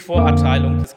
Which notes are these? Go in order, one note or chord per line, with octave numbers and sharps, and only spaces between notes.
F2 D3 A#3 D6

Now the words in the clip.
Vorurteilung des